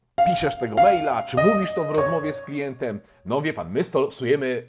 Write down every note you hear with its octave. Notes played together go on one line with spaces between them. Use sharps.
F5
F5
D#5
C#5